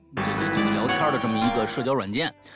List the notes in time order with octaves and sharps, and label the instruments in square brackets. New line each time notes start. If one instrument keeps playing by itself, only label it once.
[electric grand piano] G#1 [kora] G3 A3 F5
[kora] E3 B4
[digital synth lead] G#3 [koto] D5
[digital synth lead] B3 [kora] C#5 [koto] F#5
[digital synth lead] G5
[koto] A#3 F4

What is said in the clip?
这个这个聊天的这么一个社交软件，